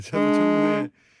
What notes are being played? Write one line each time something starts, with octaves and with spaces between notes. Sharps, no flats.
G#3 D4